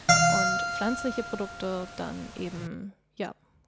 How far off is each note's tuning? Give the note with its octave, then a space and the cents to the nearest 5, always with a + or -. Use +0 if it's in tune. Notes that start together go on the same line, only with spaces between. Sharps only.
F5 -10